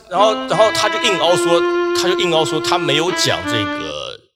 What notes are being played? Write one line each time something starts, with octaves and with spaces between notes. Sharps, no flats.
C4
E4
F4
F4
E4
D4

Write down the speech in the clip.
然后然后他就硬凹说。他就硬凹说他没有讲这个